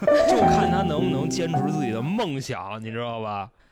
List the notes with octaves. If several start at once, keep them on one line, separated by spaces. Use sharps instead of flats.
D5
E5
F#5
E2 B2 A3 G5
C2 C3 F#3
B2 G3 F#5